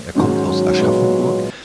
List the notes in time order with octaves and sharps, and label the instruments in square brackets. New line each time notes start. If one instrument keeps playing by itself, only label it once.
[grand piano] G#2 D#3 G#3 C#4 [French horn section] F#3
[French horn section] F#3
[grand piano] A#2 G#3 B3